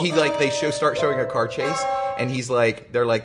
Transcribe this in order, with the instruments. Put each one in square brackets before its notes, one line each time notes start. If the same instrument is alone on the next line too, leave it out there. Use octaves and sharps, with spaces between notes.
[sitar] D#4 D5
[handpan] B4 C5 E5
[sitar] C4 C#5